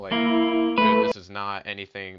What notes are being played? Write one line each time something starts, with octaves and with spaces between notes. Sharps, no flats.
A#3 E4
A3 B4